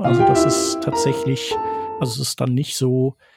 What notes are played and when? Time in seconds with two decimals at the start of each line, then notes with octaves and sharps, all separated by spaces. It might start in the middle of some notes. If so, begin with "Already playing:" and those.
0.04 F4 F5
0.19 G4 G5
0.35 E4 E5
0.92 A#4 A#5
1.51 A4 A5